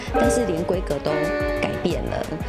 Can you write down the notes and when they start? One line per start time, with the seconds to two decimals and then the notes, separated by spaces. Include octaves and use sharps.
0.14 C#4 A#4 D5
1.06 D4 F#4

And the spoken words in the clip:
但是连规格都。改变了，